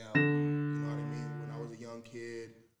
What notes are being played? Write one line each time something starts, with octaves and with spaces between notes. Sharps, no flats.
D3 A#6 E7